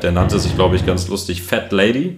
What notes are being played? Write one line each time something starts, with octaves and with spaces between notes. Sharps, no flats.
D2 A2 C#3 E3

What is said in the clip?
der nannte sich, glaube ich, ganz lustig Fat Lady.